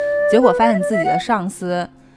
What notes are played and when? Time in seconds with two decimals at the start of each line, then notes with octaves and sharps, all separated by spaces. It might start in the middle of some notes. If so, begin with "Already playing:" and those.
Already playing: D5
0.41 B4
0.61 D5
0.73 E5
0.80 D5
0.92 E5
1.05 F#5